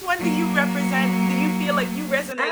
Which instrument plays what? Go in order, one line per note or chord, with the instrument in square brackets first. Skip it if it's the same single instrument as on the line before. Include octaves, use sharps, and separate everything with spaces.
[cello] F#3 A#3